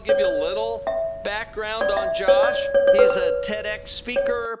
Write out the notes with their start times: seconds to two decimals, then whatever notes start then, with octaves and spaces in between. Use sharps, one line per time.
0.09 C#5
0.24 C#5
0.87 E5
1.81 D5
1.97 E5
2.28 C#5
2.43 D5
2.75 C#5
2.87 C#5
2.99 B4
3.10 B4
4.16 C#5